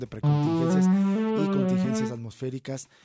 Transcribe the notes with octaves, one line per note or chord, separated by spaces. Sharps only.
D3
E3
F#3
G3
A3
G3
F#3
A3